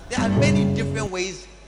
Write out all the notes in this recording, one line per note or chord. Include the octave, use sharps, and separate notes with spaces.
F#1 G2 G3
F#2 C#3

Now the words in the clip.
There are many different ways